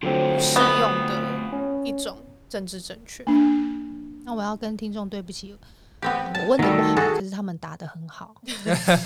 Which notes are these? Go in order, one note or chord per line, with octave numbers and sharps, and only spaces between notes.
D3 F#3 A3 C4 F4 G4
B3
C#4
A#3 D4
B3 C4 G4
A5
D#3 F#3 G3 A3 A4
F#4 G#4 A4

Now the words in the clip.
不适用的一种政治正确。那我要跟听众对不起。我问的不好，可是他们答的很好，